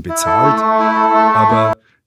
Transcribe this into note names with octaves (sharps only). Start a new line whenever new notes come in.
E4
A4
A3
A3
E4
A4
A3
A3
E4